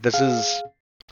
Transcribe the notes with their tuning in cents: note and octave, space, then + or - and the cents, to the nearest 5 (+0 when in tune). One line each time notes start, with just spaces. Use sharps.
G#4 +0 F5 +0